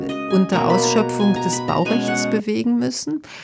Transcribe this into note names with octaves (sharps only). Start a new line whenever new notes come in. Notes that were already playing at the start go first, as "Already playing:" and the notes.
Already playing: C#3 G#3 C#4 F#4
D#5
G#5
B2 F#3 A#3 A#5
B5
A#5
G#5
A#5
B5
A#5
B2 G#3 C#4 G#5
F#5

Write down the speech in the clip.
unter Ausschöpfung des Baurechts bewegen müssen,